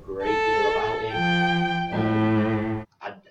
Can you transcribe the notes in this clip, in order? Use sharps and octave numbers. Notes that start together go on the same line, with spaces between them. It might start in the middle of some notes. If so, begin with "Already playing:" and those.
A4
F3 G5
A2